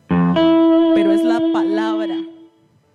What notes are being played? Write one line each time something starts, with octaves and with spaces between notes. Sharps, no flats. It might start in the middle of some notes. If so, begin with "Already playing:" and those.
F2
E4